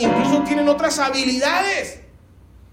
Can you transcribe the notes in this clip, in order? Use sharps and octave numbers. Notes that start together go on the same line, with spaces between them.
F#3 G3 D4 B4 F5